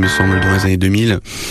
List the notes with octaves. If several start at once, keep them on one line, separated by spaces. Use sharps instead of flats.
D2 G6 A#6
D3 G6 A#6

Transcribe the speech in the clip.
me semble, dans les années 2000,